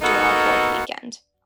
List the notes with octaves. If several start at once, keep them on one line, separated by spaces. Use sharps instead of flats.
A#3 B3 D#4 F#4 A4 A#4